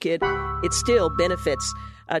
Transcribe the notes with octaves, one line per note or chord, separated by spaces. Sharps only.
C#2 G#2 G4 F#5 B5 C#6 E6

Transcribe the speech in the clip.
kid, it still benefits uh,